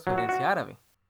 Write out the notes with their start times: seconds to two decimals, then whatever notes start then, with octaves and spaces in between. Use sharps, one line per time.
0.07 F#3
0.18 F#4
0.29 F#4